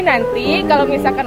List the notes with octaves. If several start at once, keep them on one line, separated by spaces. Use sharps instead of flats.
C5
B4
G#4
G2 G4
G#2
F2 G#4
G2
G4